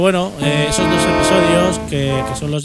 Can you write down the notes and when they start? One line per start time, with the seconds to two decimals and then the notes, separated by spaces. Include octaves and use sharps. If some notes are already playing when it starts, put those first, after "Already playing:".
0.42 D#3 A3 C#4
0.78 A1 D#2 F3 D#4
2.09 A2 C4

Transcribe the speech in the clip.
bueno, esos dos episodios que, son los